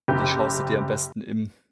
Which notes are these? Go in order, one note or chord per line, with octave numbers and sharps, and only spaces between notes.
F#1 G4